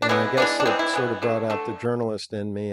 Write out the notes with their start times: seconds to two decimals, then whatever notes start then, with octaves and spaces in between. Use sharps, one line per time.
0.02 D4
0.09 E3 G#3 B3 E4
0.37 E3 G#3 B3 D4
0.60 D4
0.66 E3 G#3 B3 C4
0.79 E4
0.93 E3 G#3 B3
1.22 D3 A3
1.50 D3 A3